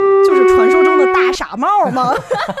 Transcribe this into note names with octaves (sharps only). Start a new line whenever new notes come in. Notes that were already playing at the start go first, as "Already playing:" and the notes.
Already playing: G4
F#4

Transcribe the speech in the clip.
就是传说中的大傻帽吗？